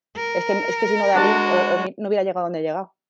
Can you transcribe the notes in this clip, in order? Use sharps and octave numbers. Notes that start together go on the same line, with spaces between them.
A#4
G#3 D4 F#4 A5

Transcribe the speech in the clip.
Es que, es que si no Dalín o, no hubiera llegado donde he llegado,